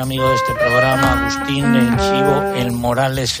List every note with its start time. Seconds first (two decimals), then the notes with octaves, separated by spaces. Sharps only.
0.19 C5
0.58 D#5
0.96 C#4
1.61 A#3
1.96 G3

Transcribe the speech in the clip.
amigo de este programa, Agustín eh, Chivo, el Morales